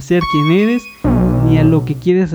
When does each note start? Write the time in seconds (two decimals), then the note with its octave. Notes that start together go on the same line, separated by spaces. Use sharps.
0.21 C#6
0.59 D#7
1.04 B1